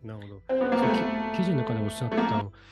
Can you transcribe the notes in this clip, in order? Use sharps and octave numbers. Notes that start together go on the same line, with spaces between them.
C4
B3
A#3
A3
A3
A#3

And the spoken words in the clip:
うんなるほど。だから、記事の中でおっしゃってたの、